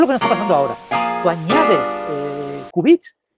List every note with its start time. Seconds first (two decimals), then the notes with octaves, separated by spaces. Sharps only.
0.21 F#3 A#3 F4 A4 A#4 C#5
0.91 F3 A#3 G#4 F5 G#5
1.49 G3 B3 D4 F4 G#4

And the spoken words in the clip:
lo que nos está pasando ahora. Tú añades eh, qubits